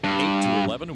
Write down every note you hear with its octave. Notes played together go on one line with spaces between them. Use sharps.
G2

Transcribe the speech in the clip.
8 to 11.